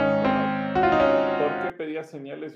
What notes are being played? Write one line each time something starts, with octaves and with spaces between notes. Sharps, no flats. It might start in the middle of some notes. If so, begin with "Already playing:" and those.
Already playing: G#2 D#3 C#4 D#4
C4
F#4
F4
D#4
C#4